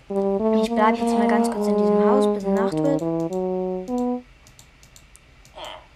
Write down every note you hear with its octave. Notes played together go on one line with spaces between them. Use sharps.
G3
A3
A#3
A#3
G#3
G3
D#3
E3
F#3
B3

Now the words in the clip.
Ich bleibe jetzt mal ganz kurz in diesem Haus, bis Nacht wird.